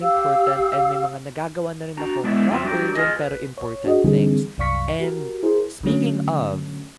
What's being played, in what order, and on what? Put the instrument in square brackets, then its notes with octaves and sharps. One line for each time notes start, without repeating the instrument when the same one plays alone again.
[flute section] G4 F5 E6
[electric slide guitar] D4 F#4 A#5
G#3 B3 D4 E4 C#5 E5
F2 C4 F4 E5
F#3 G3 D4 G4 A#4
F4 G#4 D#5
B4
[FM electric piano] C#5
D4 F#4 G#4 D#5
D3 E3 G3 C4 D#4 G#4
C2 F#2 D5 F5 C#6 B6
F#4 G4 A#4
E4 G#4 A#4 C5
D3 F#3 A3 C#4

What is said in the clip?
important and may mga nagagawa na rin akong not urgent pero important things. And speaking of,